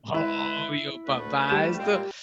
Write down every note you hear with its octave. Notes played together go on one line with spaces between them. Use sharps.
C2 G#3 E4 B4
D2 A3 B4
G3 E7
A#2 G#3 C4